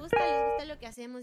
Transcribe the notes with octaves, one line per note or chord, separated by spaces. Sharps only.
A#4 D5 G#5